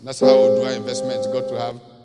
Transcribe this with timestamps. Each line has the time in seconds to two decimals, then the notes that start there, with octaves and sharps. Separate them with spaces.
0.21 G#3 C4 G4 C5